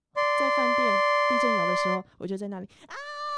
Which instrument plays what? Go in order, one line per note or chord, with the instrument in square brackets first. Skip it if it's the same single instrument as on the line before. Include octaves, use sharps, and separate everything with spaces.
[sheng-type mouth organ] D5 C6